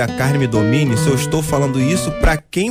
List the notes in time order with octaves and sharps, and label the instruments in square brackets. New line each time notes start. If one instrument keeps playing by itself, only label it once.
[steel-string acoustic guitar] B3
[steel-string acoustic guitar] B3 [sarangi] B4
[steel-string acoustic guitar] D4
[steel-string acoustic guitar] D#4 [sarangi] A#4
[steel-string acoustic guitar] F#3 [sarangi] B4
[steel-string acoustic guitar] D#3
B2
D3
D#3
[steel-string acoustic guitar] D3 [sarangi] B4
[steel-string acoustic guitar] B2
[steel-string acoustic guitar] A#2 [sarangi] D5
[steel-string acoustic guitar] B2
A#3
D4